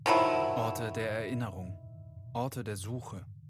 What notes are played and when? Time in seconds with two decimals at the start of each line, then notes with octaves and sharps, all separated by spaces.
0.06 D#3 F3 F#3 E4